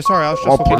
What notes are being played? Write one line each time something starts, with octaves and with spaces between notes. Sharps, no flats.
C#6
C5
F5